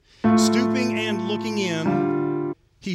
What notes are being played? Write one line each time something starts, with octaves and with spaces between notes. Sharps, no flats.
A2 A3 F4
D3 G3 F4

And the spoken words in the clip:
Stooping and looking in, he